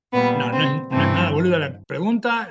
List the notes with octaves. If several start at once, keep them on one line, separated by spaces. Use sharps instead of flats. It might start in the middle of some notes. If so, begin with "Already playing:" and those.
A#2 G3 B3
C4
G2 E3 A3 C4